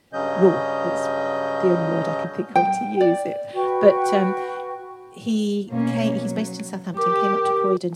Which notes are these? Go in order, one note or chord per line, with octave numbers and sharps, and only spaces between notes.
G2 C#3 F#3 C#4 D#5 G6
G5
D5
F#4 B4 G5 C#6
B2 A#3 C#4
F#3
G4 A#4 D6